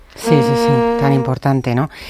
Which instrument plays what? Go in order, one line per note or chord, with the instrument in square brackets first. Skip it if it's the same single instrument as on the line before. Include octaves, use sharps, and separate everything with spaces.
[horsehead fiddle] A#3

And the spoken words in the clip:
Sí, sí, sí, tan importante, ¿no?